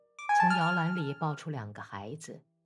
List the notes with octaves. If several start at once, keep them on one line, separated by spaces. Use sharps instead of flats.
D6
G#5
A5
F6
F6